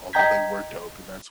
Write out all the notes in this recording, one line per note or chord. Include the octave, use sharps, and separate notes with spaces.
D#5 G5 A#5 G6 G#6 B6